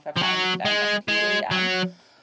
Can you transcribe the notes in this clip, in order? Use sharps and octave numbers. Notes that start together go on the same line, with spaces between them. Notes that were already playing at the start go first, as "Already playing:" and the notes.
F3
F#3
G#3
G#3
F#3